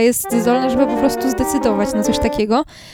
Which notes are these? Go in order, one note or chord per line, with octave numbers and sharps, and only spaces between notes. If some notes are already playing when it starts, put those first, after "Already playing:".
G4
F3 G#4
F#4
F3 G4
D4
F4
A#3 F#4
G3 F#4
D#4 G4
C4 C#4
C4 C#4
D#4
D3 D4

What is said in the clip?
jest zdolna, żeby po prostu zdecydować na coś takiego.